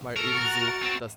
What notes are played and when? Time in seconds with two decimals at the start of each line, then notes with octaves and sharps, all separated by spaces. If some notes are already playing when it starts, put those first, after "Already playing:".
0.16 A4 A#4 C#6
0.32 F#4 A6 C#7
0.83 C4